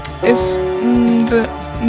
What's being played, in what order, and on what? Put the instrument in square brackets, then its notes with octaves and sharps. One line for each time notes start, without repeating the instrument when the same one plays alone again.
[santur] F#3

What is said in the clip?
es mm,